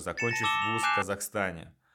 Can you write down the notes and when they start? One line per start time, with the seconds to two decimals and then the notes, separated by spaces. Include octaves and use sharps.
0.17 A6 C#7 E7
0.31 A5 A#6
0.43 A5 D6 E6 C#7 E7 G7
0.62 F7
0.83 G#5 D6 F#6 G6 C7 E7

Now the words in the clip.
закончив вуз в Казахстане.